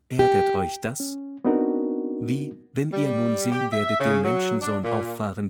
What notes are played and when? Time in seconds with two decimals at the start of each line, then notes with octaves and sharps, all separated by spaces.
0.19 G4
1.00 C#4
1.45 B3 C4 D4 D#4 F#4 A#4
2.92 G3
3.52 G4
3.72 E5
4.00 C#3
4.24 F#3
4.61 D4
4.84 A#2